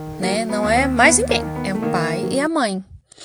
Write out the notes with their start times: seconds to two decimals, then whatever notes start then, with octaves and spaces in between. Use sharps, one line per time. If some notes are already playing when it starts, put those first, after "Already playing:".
Already playing: D#3
0.22 F#3 A#3
0.49 B3
0.63 D#2
0.76 C4
1.03 D#2 B3
1.29 A#3
1.42 D#3
1.55 B3
1.75 A3
1.82 D#3 A#3
2.23 F#3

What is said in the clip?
né? Não é mais ninguém. É o pai e a mãe